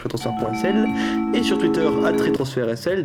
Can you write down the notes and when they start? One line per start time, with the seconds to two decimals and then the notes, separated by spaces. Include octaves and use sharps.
0.21 A3 F#5
0.37 E4
0.53 A3
0.69 C#4
0.86 A3
1.02 E4
1.18 A3
1.33 C#4
1.49 A3 G#4
1.65 E4
1.81 A3 G#4
1.98 C#4
2.13 A3 G#4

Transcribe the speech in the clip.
retransfert.sl et sur Twitter at retransfert.sl.